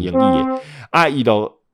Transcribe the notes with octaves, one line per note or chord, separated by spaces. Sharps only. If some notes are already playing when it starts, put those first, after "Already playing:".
C4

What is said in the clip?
英语的，啊，伊都